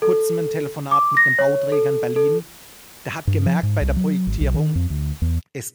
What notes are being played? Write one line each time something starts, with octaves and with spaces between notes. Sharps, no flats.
A4
D6
A#6
C#5
A4
A4
G2
F3
G#2
C2
F#3
G#1
B1
D#3
F2
D2
E2